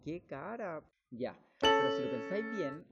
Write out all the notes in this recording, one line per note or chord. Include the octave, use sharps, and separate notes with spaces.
C#4 A4 F#7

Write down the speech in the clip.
qué cara? Ya, pero si lo pensáis bien,